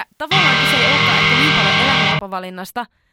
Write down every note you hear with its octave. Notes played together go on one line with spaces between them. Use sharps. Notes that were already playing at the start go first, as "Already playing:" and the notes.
D#3 G3